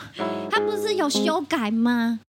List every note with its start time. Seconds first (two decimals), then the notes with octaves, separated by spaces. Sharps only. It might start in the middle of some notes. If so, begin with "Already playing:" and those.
0.19 G#2 F#3 E4
0.56 G#2 G#4
1.15 G#3 C4 G#4